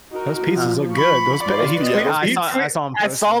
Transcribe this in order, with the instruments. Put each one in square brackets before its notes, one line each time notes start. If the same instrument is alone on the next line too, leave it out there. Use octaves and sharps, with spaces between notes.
[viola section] D#4 F#4 A#4
F3
[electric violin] B5 C#6
[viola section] F4 C6 [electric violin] D5
[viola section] C4 [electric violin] B4 D#5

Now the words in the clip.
Those pizzas Uh, look good. Those, those he pi- yeah, tweeted, those I he saw- I saw him I saw